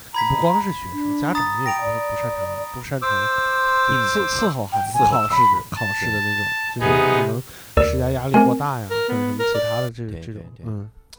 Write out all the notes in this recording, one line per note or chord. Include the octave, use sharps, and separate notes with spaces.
A#5 B5 G#6 B6
D4
A#5 D#6 A6
G5 A#6 D7 F7
D5
C5 D6 E6
G5
G#5
E6
B5
A5
C3 B3 D#4 G#4
D#2 A#4 D5 E6
A3 C4 A#4 G#5
A#4
B3
A#4
D5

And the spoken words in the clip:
也不光是学生，家长也有不是不擅长不擅长。就伺伺候孩子考试考试的那种，就是他可能施加压力过大呀，或者什么其他的这对这种嗯